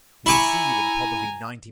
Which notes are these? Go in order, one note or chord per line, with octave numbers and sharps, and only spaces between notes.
E4 G#5 A#5 C#6 D6